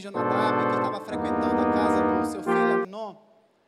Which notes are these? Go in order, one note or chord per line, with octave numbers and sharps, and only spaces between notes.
G#2 B2 D4 A4 C5
E2 G2 A#3 B3 D#4
F3 A#3 F4 G4